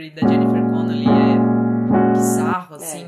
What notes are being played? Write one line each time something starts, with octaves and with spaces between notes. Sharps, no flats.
A#2 G#3 C#4 F#4
A#2 G#3 C#4 F#4
A#2 G#3 C#4 F#4